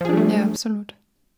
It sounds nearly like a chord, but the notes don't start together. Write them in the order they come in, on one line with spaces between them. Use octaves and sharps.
F3 G#4 D4 G3 A3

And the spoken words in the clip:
ja absolut.